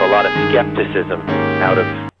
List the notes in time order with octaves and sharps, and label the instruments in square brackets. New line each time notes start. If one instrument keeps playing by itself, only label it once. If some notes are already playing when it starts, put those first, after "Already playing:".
Already playing: [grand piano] C3 G3 A#3 D#4 [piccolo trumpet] G#4
[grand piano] G2 D#3 G#3
[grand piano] G#2 D#3 A#3 C#4 [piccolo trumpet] G4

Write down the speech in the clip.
a lot of skepticism out of